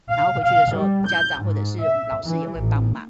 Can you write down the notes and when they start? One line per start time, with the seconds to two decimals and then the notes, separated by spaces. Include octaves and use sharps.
0.10 F5
0.45 F5
0.75 G3
1.06 G6
1.41 G#2
1.83 E5
2.26 E3
2.58 A1